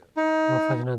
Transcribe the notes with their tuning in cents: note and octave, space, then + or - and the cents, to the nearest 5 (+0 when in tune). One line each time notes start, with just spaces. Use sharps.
D#4 +25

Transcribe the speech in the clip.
в един